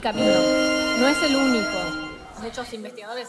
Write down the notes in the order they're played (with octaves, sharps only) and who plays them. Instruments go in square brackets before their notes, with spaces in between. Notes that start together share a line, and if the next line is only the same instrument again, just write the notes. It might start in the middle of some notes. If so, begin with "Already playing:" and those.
[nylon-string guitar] D#3 C4 [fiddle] C6 F6